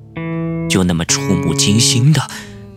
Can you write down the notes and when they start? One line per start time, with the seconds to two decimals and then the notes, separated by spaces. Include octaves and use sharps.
0.17 E3
1.10 C#3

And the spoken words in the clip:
就那么触目惊心的